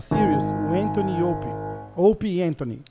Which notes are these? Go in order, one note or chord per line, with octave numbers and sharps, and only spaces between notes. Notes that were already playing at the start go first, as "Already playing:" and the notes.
G#1 G#5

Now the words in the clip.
Sirius, o Anthony Opie. Opie Anthony.